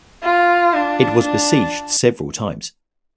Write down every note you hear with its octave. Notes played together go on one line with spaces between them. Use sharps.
F4
D4
D4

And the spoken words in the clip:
It was besieged several times,